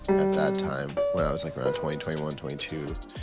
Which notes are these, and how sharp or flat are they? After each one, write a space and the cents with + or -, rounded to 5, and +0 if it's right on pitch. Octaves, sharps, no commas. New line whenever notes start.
G3 -25
D5 -45
B4 -25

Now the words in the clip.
at that time when I was like around 20, 21, 22.